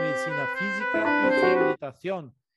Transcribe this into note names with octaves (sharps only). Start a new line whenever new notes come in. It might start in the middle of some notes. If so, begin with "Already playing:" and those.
Already playing: C4 G4
B4
C5
B4
E4
D4 B4
C4
C5
G4
F#4
B4
G4